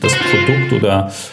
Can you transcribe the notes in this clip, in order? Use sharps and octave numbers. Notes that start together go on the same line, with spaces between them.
C5
F#4
F4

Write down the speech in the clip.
das Produkt oder,